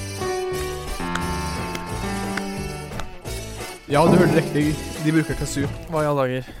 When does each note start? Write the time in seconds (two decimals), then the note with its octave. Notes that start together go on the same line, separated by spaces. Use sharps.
0.21 F#4
0.99 F2
2.03 G3
4.06 D3 F3 G3 G#3 C4 E4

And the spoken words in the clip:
Ja, du hørte riktig. De bruker kazoo. Hva i alle dager?